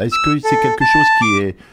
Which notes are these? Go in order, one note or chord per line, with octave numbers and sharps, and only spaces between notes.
E6
A4
A5
D6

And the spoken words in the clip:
Est-ce que c'est quelque chose qui est